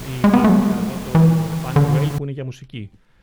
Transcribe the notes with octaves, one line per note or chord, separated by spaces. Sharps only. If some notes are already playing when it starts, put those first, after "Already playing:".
G#3
B3
A3
F#3
G#3
E3
D3